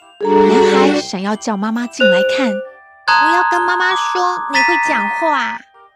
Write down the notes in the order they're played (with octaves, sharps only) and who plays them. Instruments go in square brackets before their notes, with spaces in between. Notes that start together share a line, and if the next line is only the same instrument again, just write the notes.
[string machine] G3 D4 F#4 [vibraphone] G#4 A4 A#5
[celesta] C5 F#6 F7
[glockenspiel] A5 A#5 C6 D#6 F#6 G#6
D6
A#5 A6 B6 D#7